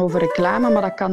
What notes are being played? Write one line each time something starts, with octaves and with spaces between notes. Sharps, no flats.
A4
B4
D5
C5
D5
E5